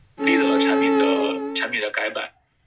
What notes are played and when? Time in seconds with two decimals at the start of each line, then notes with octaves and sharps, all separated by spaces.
0.20 C#4 A4